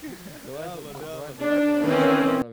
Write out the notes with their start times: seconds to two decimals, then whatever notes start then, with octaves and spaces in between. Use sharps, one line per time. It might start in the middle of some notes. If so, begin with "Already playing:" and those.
1.39 D4
1.81 D#3 E3 C4 C#4